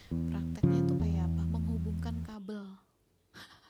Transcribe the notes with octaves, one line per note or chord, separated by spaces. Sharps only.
E2
G2 C#3 F3
E2